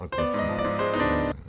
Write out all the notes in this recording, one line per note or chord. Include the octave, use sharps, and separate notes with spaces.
C5
B3 D5
G#2 D#5
F3
D5
G#2
G#3 C5
B3 D#4
D4
B3